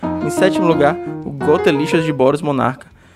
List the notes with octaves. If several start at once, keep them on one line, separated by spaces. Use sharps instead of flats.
F2 D#4
F4
D#3 D#4
D#4
F2 F4
D#3
F2 F#4
G#4
C#3 A#4
B4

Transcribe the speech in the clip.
Em sétimo lugar, o Gotelicious de Boros Monarca.